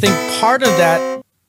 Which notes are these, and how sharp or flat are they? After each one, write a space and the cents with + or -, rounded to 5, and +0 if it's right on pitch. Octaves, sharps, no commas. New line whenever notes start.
B3 +30 E4 +0 A4 +0
C4 +0 F#4 +35 F5 +40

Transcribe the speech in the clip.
think part of that